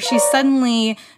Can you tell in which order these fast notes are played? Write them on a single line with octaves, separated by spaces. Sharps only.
B4 F5 A#5 C#5 D5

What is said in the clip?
She's suddenly